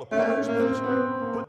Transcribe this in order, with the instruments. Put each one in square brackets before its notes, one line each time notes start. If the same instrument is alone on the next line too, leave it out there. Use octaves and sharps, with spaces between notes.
[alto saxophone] A3 [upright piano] C#4
[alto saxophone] A#3
A3
[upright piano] C#4
[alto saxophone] A#3
[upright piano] C4
[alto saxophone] B3 [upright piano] C4
[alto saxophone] A#3